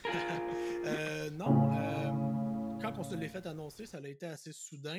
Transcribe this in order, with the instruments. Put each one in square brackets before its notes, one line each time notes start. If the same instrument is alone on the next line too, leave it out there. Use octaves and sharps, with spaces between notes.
[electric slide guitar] F4 G#4 A#4
[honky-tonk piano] A2 C#3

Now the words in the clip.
euh, non, quand on se l'est fait annoncer, ça a été assez soudain.